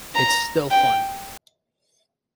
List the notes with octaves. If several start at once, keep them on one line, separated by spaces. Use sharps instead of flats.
A#5
G5